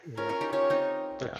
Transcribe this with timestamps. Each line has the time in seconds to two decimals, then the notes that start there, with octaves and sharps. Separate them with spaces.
0.17 C#4 F4 A#4
0.29 C#4 F4
0.41 D#4 G4
0.52 C#4 F4 C#5
0.70 C4 D#4